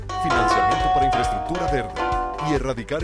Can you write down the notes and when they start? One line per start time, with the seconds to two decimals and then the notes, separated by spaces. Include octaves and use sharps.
0.09 F#4
0.30 G#3 B3 E4 F4
0.51 F#4
0.71 F#3 F#4
1.13 A#3 D#4
1.55 F#3
1.96 B3 D4 F4
2.38 D3 F#4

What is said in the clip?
financiamiento para infraestructura verde y erradicar